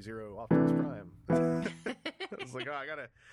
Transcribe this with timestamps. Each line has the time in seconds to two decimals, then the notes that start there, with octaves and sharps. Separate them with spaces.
0.51 C3 E3 A3 D4
1.30 E3 B3 E4